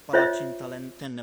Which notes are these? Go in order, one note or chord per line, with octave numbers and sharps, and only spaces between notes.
F4 C5 C#5 D#5 E5